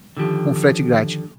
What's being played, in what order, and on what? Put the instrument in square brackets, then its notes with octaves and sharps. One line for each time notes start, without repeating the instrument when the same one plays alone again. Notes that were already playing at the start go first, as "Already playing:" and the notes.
[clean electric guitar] D3 D#3 F3 G4